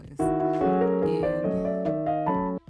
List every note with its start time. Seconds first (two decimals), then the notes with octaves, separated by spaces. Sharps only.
0.19 D#3 E4 F#4
0.40 E4 F#4
0.61 F#3 A3 C#4 F#4 G#4
0.81 G#4 A#4
1.02 D#3 G#4 A#4
1.23 C5 D5
1.44 F#3 A3 C#4 C#5 D#5
1.65 D5 E5
1.85 D#3 D5 E5
2.06 D#5 F5
2.26 F#3 A3 C#4 A5 B5